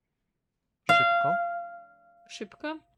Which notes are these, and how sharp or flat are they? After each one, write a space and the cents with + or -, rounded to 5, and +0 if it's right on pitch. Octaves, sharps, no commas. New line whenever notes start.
F5 -20